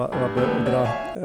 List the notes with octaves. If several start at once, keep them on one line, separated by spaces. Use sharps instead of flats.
G2 A3
D#2 A3 B3 D4 E6
F#4 C#5 D5
E5 F5 G#5 C#6